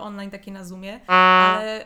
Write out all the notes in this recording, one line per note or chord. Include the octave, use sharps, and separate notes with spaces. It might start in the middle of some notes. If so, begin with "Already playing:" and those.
F#3